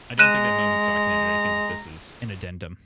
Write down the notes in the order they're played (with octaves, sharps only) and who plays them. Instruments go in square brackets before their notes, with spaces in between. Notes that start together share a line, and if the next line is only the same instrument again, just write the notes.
[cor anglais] G#3 [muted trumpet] A#5 [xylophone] F#6 D#7 E7